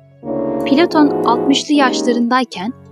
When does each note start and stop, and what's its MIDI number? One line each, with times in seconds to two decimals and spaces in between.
0.24 0.85 38
0.24 0.85 49
0.24 0.85 58
0.24 0.85 62
0.24 0.85 64
0.24 0.85 73
0.89 1.56 45
0.89 1.56 53
0.89 1.56 59
0.89 1.56 63
0.89 1.56 66
0.89 1.56 68
1.75 2.18 56
1.75 2.18 58
1.75 2.18 61
1.75 2.18 63
1.75 2.18 67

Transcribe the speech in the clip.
Platon 60'lı yaşlarındayken